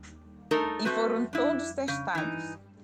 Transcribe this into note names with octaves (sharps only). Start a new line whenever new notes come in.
A3 D#4 A4 A#4
A3 C4 F#4 B4
D4 E4
C#3
E3 D#4